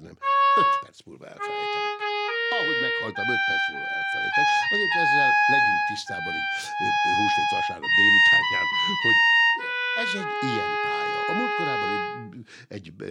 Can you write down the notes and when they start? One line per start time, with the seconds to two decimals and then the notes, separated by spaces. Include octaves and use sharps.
0.24 C#5
1.40 G#4
2.00 G#4
2.29 A#4
3.17 G5
3.75 G5
4.33 G#5
4.62 A#5
4.92 G#5
6.08 G5
6.67 G#5
7.84 A#5
8.43 B5
8.72 B5
9.01 A#5
9.61 B4
10.19 G#4